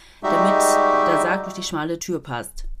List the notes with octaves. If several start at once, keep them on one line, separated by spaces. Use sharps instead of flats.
G3 G#3 D#4 F#4 G4 E5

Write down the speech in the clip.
damit der Sarg durch die schmale Tür passt.